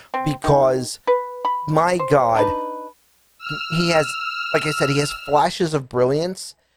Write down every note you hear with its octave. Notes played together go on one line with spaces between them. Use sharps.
C4
D#3
B4
B5
C5
D4 D#4 B4
E6 F6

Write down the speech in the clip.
because, my God, he has, like I said, he has flashes of brilliance